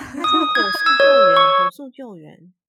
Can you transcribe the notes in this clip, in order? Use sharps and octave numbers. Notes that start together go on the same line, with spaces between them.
D#6
G#6
E6
C#5
C#6